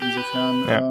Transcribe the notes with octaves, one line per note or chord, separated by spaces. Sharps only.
G4
B4